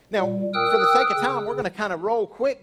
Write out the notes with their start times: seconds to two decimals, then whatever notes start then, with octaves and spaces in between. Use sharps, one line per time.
0.19 A#2 G3
0.54 A#4 G5 D#6 E6 F#6
1.16 C#3